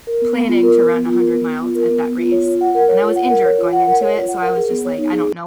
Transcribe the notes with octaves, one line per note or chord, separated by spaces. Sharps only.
A#4
B3
B3
F4
A#4
B3
B3
F4
A#4
B3
B3
F4
A#4
B3
B3
F4
C#5
F4
F#5
A#4
C#5
F4
F#5
A#4
C#5
F4
F#5
A#4
C#5
F4
F#5
A#4
G#4
B3
C#5
D#4
G#4